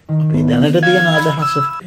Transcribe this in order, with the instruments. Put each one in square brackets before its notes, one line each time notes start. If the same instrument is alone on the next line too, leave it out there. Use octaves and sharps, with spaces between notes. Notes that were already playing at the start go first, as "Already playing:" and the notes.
[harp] D#3
[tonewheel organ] B3
F5 G#6
[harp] E5 B5
[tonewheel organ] E6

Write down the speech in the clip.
අපේ දැනට තියෙන අදහස.